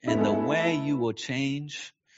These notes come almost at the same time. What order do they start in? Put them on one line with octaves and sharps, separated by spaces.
E4 A3 B3 G#3 A4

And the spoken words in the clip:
And the way you will change